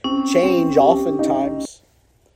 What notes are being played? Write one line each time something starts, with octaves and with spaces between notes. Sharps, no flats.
C4 C#4
C4
G4
D#4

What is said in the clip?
change, oftentimes,